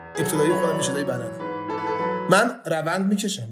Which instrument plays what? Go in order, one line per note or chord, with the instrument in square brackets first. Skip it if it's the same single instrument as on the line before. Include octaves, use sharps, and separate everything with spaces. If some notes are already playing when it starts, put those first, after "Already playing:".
Already playing: [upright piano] E2
G#4
F#3 A4
B4
F#3 C#5
D5
E3 C#5
E3
G#2 B4
E3 A4
B4
A4
F#3 B4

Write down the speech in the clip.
ابتدایی خودم چیزایی بلدم. من روند می‌کشم.